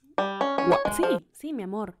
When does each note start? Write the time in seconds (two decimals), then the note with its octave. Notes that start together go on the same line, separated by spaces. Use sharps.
0.18 G3
0.41 C#4
0.58 C#4
0.72 C#5
0.85 G#3
1.03 F3